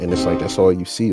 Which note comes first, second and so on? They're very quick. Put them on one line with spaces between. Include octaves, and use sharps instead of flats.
A4 C4 F#4 D#4 G4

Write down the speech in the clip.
And it's like that's all you see.